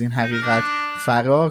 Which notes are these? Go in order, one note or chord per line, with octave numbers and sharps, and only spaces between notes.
D#4
A#4
D4